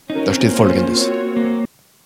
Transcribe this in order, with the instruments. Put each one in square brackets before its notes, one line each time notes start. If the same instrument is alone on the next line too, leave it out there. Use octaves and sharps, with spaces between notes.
[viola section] C#4 F#4 A#4 [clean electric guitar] D#4
[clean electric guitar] C4
[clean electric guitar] A#3 [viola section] C#4 F4 C5
[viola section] C4 F#4 C#5
[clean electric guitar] A#3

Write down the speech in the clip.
Da steht folgendes.